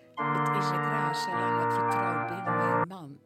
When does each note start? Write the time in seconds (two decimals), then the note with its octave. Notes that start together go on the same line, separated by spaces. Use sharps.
0.17 D3 A#3 D4 C6
0.75 A#5
1.31 A#2 A#3 D4
1.88 G5
2.46 A#2 F3 A#3 D4 D5